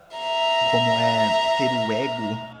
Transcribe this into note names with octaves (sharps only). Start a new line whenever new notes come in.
E5 A#5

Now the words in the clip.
como é ter o ego